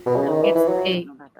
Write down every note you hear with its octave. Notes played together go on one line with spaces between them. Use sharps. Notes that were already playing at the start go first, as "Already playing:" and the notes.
B2
C#3
D#3
E3
E3
F#3